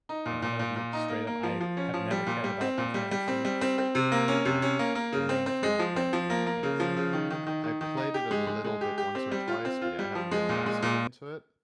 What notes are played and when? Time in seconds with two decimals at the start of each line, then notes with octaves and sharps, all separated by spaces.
0.09 D#4
0.26 A#2
0.42 A#2
0.59 A#2
0.76 A#2
0.93 D#4
1.09 A#3
1.27 A#3
1.43 F3
1.61 F3
1.77 C#4
1.94 F3
2.11 G3
2.27 A#2
2.44 G3
2.61 C4
2.78 A#2
2.94 G3
3.11 G3
3.28 C4
3.45 G3
3.61 C4
3.78 C4
3.95 C3
4.12 A#3
4.28 C#4
4.45 C3
4.62 C#4
4.79 A#3
4.95 A#3
5.13 C#3
5.29 C4
5.46 C4
5.63 G#3
5.79 F3
5.96 C4
6.13 F3
6.30 A#3
6.46 A#3
6.63 C#3
6.80 F3
6.97 C#3
7.13 D#3
7.30 D#3
7.47 D#3
7.64 D#3
7.81 D#3
7.97 D#4
8.14 G4
8.31 G#3
8.47 G#3
8.64 G#3
8.81 G4
8.98 G4
9.15 C4
9.32 G3
9.48 F4
9.65 C4
9.82 F4
9.99 G3
10.15 F3
10.31 G#3
10.49 A#2
10.66 G#3
10.83 A#2